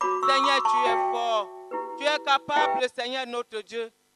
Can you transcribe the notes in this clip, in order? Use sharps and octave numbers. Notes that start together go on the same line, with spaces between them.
F#4 C#5 B5 D6
C#6 E6
C#6
B5 D6
A5 C#6
F#4 C#5 E5 G5
E4 G4 B4
E4 G4 B4 E5 G5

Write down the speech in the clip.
Seigneur, tu es fort. Tu es capable, Seigneur, notre Dieu.